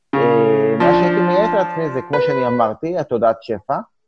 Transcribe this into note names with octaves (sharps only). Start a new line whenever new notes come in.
C#3
F3 D4
B4